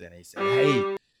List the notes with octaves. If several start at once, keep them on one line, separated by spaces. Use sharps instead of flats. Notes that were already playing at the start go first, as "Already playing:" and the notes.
G3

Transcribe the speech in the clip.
And he said, "Hey."